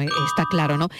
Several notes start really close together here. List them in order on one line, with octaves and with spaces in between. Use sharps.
G6 D6 D#6 B5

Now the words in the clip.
Está claro, ¿no?